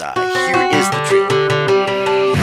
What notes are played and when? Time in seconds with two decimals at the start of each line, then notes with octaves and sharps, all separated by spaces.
0.16 F#4
0.35 C4
0.54 F#4
0.73 G3
0.92 D3
1.10 G3
1.30 D3
1.50 D3
1.68 G3
1.87 G3
2.06 D4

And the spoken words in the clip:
Uh, here is the trailer.